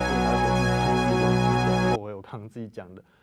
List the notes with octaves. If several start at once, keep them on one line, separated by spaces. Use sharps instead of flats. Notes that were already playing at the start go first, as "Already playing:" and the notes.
Already playing: B1 B2 F#3 G#5
G#5